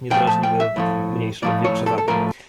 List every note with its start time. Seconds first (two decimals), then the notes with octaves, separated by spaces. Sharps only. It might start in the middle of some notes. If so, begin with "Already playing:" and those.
0.10 A2 F3 A3 G5
0.27 A5
0.43 G5
0.60 E5
0.76 A2 F3 A3
1.42 A2 F3 A3 D5
1.65 C#5
1.86 A4
1.98 A4
2.08 A2 F3 A3 A#4